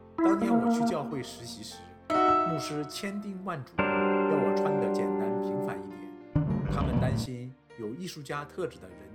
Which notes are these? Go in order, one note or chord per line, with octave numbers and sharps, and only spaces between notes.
E4
A#3
D#4 F#4 E5
E6
F#3 G3 D4 A#4 C5
D#3 D4
C#3 F#3 A3
G1 G2
C#2 F3
A#2 D#3 F#3 G#3
D2 A2